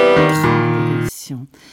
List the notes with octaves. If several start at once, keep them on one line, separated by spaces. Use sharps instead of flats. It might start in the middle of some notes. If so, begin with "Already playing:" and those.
Already playing: C3 E3 G3 B3
D#3
A#2